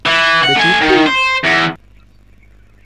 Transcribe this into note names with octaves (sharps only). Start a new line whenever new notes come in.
E3
F#5
A3 G#5
D#3
C5
E2